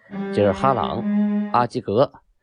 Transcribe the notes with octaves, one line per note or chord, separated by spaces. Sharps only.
G3
G#3